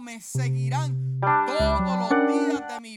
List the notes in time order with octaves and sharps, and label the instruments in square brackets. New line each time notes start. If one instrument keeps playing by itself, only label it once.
[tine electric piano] C3
[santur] G3 D4
[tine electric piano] C#2
F#3
[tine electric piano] C#4 D4 A#4 [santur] D5 F#5